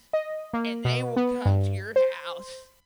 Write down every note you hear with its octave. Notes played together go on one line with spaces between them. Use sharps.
D#5
A#3
B2
B3
G2
C5